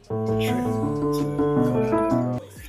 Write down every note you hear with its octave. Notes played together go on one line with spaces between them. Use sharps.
A2
A2
B3
A2
D3
D3
D3
D3
B2
A3
E4
B2